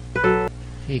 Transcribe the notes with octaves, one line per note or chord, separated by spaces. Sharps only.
B4
F#3 A4